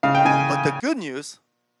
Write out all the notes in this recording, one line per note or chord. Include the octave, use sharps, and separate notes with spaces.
C#3 F5
G5
C#3 G#5